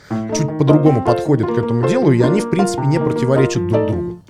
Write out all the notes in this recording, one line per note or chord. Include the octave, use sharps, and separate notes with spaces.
A2
A3 D#4
D#3
A#3 F4 C5 D#5
C4
F4 A4 C5 F5
D#3
A#3 F4
A#3
F4 A4 C5
F3
A#3 D4 F4
A#3
F4 A#4 F5
C3
D#3 A#3
A#3
F4 A#4 D#5
F3
A3 D#4 A4 D5
F3